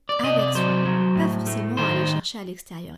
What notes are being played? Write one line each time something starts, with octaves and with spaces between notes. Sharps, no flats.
D5
C3 D#5
D5
F#3 C5
F#3
A2
A3
D#3 C5